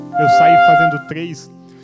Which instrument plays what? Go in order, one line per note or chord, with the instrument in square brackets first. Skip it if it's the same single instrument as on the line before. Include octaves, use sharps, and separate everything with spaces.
[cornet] F5